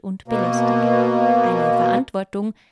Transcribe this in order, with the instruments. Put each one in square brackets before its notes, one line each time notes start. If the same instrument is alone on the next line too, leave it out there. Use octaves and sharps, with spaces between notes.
[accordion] B2 A#3